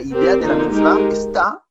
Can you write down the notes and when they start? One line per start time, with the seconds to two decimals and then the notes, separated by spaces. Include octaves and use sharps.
0.13 C4 G4 A#4
0.42 D3 F3 A#3 D#4
0.71 G#3 D#4 G4 A#4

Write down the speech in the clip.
idea de la mitzvah está